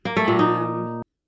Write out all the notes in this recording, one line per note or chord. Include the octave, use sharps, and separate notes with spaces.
A#3
A3
A#2
D#4